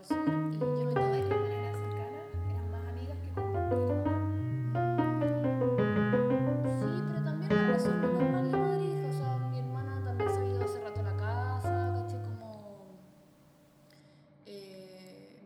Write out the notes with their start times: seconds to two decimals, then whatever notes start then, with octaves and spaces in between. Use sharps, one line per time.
0.10 D#4
0.27 D#3 D#4
0.61 D3 B3
0.96 C3 G4
1.20 G2
1.30 G#2 G#4
2.33 F2
2.45 G2
2.55 F2
3.37 G#2 G4
3.47 G2
3.54 F2 F4
3.68 G2 B3
3.89 D4
4.05 G2 D#4
4.41 B2
4.51 C3
4.61 B2
4.75 F4
4.98 D#4
5.21 D4
5.44 C4
5.61 B3
5.78 G#3
5.90 G#2
5.96 G#3
6.02 B2
6.13 C3 B3
6.30 C4
6.39 C3
6.47 B2 D4
6.64 C4
6.81 C3 G#3
6.99 D3
7.16 D3
7.33 D#3
7.50 F3 G#3
7.68 B3
7.84 F3 G#3
8.03 B3
8.11 F3
8.19 D#3 C4
8.32 C3
8.43 D3
8.53 D#3 G4
8.88 D3
9.23 B2
9.56 C3
9.68 B2
9.80 G#2
9.92 G2
10.19 G#2 G#4
10.26 G2 G4
10.61 G#4
10.95 G2
11.64 G2 F4
11.98 G#2